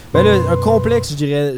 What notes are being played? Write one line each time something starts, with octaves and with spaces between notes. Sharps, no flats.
F#2 B2 B4 C6